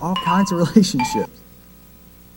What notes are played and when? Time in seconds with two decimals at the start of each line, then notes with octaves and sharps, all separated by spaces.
0.16 C6
0.27 B5
0.99 A5